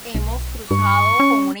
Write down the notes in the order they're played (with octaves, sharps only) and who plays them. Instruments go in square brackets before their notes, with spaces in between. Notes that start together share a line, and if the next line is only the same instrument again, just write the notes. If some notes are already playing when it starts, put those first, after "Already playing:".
[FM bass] B1
[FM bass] G2 [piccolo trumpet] C#6
[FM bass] C#4